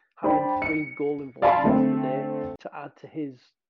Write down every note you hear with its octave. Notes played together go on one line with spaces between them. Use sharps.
D4 C5 D5 G5 B5
C#7
D5 F5 G#5 A5 B5 C6
D3 A3 C4